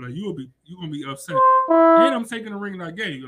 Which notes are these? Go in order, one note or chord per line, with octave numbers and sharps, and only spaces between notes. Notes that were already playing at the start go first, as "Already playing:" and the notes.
C5
E4